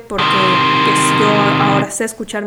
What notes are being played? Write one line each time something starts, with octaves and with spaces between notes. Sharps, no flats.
C3 D#3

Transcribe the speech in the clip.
porque yo ahora sé escuchar